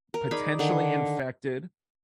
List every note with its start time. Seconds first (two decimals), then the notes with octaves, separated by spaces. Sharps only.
0.14 A#4
0.31 D#4 G#4 D5 B5
0.59 D3 D#3 G#4